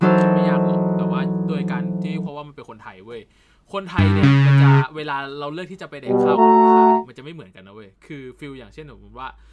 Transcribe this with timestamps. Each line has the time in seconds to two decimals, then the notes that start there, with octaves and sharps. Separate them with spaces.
0.01 E3 F#3 D#4 A4 A#4 C5
3.98 G2
4.23 C#3
6.08 B2 G3
6.37 A3 F#4 A#5